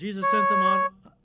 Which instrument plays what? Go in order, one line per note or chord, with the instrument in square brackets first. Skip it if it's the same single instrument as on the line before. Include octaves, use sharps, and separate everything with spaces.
[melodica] C#5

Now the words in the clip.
Jesus sent them out